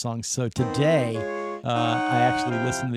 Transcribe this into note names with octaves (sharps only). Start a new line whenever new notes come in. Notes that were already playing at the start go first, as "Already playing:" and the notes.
D#3 B3 C4
G#3 F4 C#5
D#4 C#5 F#5
C3 F3 E4 F5 G5